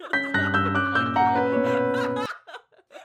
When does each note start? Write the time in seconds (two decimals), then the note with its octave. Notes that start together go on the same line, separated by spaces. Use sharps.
0.13 C#4 G6 B6
0.34 G2 F#6 A#6
0.54 G2 E6 G6
0.74 C#4 D6 F#6
0.95 A#2 E6 G6
1.15 A#2 F#5 A#5
1.36 C#4 B4
1.52 B2 C#5
1.66 B4